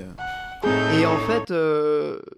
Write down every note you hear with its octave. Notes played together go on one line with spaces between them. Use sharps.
F#5
A2 C4 D#4 G#4 A4 G6
C#5